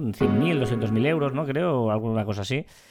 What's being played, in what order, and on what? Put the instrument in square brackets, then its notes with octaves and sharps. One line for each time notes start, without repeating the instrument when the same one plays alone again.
[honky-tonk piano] C#3 E3 G#3 B3 F#4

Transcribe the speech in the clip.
100.000, 200.000 euros, ¿no? Creo, o alguna cosa así